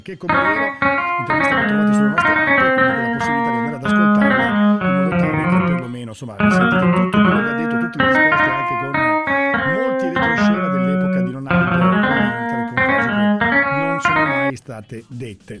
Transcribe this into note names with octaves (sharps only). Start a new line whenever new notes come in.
D#4
C#4
D#4
C#4
C#4
F4
D#4
C#4
C4
A#3
G#3
F4
D#4
D#4
C#4
C4
C4
A#3
A#3
G#3
C#4
C4
A#3
G#3
F#3
F3
D#3
D#3
F3
F#3
F3
G#3
F#3
A#3
F#3
F3
F#3
G#3
F#3
G#3
A#3
C4
D#4
F4
D#4
F4
D#4
C#4
A#3
C4
C4
A#3
G#3
F#3
F3
F3
F#3
F3
F#3
G#3
C4
A#3
G#3
A#3
C4
C#4
A#3
G#3
A#3
C#4
C#4
F4
D#4
C#4